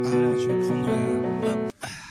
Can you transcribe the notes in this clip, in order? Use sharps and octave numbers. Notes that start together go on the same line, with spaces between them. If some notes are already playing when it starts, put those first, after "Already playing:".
Already playing: B2
B2
B2
F#3
B2
A3
B2
F#3
A3